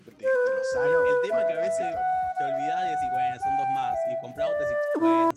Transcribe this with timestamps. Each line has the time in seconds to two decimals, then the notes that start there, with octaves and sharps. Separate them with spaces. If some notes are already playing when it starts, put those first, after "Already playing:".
0.24 C5
0.35 B4
0.47 C5
0.77 B4
1.30 E5
1.56 E5
1.82 F#5
1.90 E5
1.97 F#5
2.36 F#5
2.48 E5
2.60 F#5
3.41 G5
3.83 F#5
3.94 E5
4.38 E5
4.47 D5
4.96 D4
5.00 E4